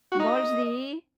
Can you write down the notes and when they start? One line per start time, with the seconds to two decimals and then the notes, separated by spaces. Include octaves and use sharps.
0.12 F#4
0.20 D#4
0.28 D#5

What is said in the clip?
Vols dir...